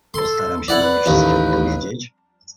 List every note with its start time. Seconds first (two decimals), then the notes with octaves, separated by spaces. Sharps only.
0.14 A4 C6
0.68 E4 D5 F#5
0.82 B4
1.06 A1 D#2